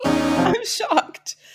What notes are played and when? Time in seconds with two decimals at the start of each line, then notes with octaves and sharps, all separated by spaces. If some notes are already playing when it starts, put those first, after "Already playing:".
0.04 E2 C#4 D#4
0.37 C3 F3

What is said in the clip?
I'm shocked.